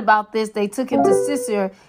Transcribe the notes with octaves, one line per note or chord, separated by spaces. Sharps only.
C#4
F5
G4
B4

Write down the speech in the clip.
about this, they took him to Caesarea